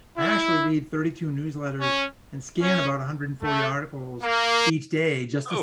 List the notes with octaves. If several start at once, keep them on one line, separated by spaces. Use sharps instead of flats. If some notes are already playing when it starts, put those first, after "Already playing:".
E4
C#4
C#4
A3
A#3